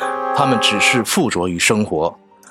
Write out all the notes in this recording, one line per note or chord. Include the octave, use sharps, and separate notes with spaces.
C4 G4 G#4 C#5